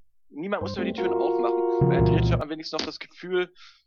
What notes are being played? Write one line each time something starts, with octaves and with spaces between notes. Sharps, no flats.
G2 C5
G3 A3 C4
F4 F#4 A#4
C#3 F3
C2 A#2 E3